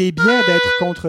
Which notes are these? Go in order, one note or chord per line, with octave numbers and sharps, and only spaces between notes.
A#4
B4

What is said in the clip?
est bien d'être contre